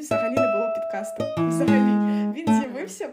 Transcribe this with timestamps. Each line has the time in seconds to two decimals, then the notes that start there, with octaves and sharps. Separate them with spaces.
0.11 E5
0.37 E5
1.20 D#5
1.37 E3
1.68 G#3
2.47 A3